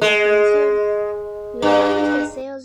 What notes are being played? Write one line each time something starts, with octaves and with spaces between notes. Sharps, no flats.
G#3
G2